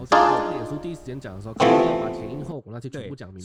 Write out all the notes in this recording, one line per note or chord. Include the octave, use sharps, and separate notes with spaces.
D4 D#4 F4 G#4 D5
C3 E3 F3 A3 B3 C4